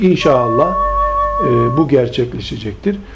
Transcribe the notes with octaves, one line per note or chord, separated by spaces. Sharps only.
D5 C#6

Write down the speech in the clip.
inşallah e, bu gerçekleşecektir.